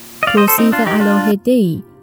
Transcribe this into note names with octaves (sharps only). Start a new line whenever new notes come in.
D#5
D5 F5
C5 D#5
A4 C5
C4 D#4
D4 F4
D#4 G4
D4 F4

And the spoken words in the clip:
توصیف ای